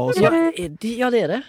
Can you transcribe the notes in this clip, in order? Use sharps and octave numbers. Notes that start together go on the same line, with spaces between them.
B4
F#4
D#5
E4